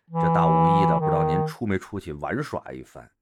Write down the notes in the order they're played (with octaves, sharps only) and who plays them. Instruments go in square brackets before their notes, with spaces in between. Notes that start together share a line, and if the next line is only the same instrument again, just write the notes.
[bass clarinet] E3
D#3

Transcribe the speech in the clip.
这大五一的，不知道您出没出去玩耍一番？